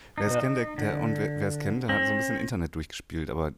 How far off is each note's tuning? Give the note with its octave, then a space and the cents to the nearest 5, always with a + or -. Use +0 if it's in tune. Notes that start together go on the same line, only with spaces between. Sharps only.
D#4 -25
D3 +0
C4 +40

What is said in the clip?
Wer es Ja. kennt, der, der und wer es kennt, der hat so ein bisschen Internet durchgespielt, aber